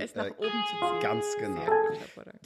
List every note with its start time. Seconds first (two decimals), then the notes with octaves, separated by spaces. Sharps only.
0.44 G#4
0.82 F4
1.68 A4 G#5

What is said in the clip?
Es nach äh, oben zu ziehen. Ganz genau. Sehr gut, hervorragend.